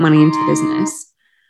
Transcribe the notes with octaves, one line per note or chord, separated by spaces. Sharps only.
D#4 A#5 C6 D6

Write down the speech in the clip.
money into the business.